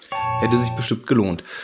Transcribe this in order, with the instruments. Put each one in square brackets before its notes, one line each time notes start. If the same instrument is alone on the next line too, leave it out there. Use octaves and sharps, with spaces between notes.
[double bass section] G1 F2 A#2 [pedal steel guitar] C#5 [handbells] G5 A5